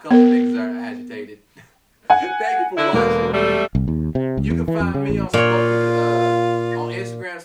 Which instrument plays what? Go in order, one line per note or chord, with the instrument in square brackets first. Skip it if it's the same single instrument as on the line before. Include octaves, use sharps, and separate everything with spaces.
[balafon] B3 A#4
[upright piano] F#5 G#5
[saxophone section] D3 E4
[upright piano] E1 [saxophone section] B2 D3 A#3
[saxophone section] G3 A3
[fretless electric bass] C2
D#2
C3
C#2
E2
E3
F2
C#3
A1
[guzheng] A#2 C#5 [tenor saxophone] F4